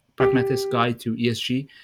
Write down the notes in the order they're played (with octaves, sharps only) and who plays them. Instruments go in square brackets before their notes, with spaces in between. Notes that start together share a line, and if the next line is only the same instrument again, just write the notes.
[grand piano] G4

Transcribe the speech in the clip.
Pragmatist Guide to ESG,